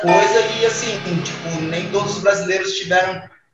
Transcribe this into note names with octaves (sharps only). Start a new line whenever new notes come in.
F3 G#3 E5 A5